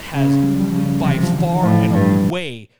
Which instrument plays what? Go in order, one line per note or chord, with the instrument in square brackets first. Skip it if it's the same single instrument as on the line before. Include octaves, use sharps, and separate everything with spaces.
[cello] C#3
[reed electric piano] G3
F#3
F3 G3
[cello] C#3
[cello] C3 [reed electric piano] E3 F#3
[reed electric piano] D#3 F3
D3 E3
D#3
D#3 F3
[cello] A2 [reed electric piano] D#3 F3
[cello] G2